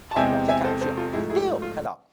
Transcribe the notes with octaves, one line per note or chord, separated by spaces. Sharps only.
A5
E2 C3 G#3 C4 E5 G#5
E5 G#5
A4 C5
A4 C5
F4 A4
G#2 F3 A3 E4 G#4
E4 G#4
F4